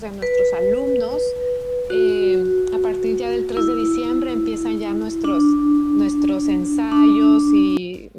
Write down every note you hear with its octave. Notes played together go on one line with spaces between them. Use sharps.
B4
F#4
E4
D4
D4